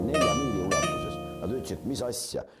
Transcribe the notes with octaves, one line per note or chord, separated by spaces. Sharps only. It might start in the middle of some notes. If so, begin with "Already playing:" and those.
Already playing: D#2 F3 A#3
D#5
D3 D5
A#3
D5
F3 D#5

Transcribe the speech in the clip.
nelja miili ulatuses. Nad ütlesid, mis asja,